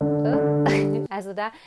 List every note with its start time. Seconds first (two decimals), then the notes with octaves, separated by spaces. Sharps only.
0.01 D3
0.33 D3
0.65 G3